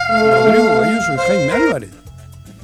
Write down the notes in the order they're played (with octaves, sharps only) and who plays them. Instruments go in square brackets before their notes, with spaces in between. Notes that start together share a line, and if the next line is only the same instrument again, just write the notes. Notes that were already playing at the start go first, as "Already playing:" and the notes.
Already playing: [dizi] F5
[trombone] A3
A3
[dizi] F5
C5
A#4